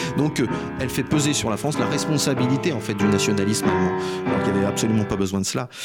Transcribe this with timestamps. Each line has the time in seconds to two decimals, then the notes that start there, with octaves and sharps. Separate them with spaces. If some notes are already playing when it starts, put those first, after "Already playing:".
Already playing: E2 C3 F3 B4
0.47 E2 C#3 F3 G#3
1.11 A2 F3 G#3
1.74 F#2 C#3 E3 G3
2.37 A2 F3 G#3 A4
2.99 G2 D3 G3 G4
3.63 F#2 D#3 F#3 F#4
4.26 F2 C3 E3 G3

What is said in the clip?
Donc, euh, elle fait peser sur la France la responsabilité en fait du nationalisme allemand, alors qu'il n'y avait absolument pas besoin de cela.